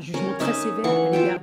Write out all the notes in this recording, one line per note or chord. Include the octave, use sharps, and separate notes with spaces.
C#4 A#4
C#4 D#4 E5
E3 F#5 C#6
F4 E5 G5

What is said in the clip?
jugement très sévère à l'égard